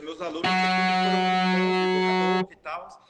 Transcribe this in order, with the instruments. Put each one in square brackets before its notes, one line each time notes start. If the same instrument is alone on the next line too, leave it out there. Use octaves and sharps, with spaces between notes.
[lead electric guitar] F#3 F#4